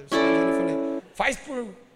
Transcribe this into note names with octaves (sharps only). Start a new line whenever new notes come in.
C#4 E4 A4 D5